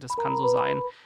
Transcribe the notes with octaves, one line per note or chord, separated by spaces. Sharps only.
B5
A#4 A#5
B4 B5